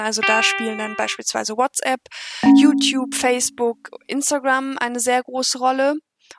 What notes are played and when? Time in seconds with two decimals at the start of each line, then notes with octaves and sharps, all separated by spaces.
0.23 G4
2.43 A3 C#4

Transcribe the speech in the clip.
Also da spielen dann beispielsweise WhatsApp, YouTube, Facebook, Instagram eine sehr große Rolle.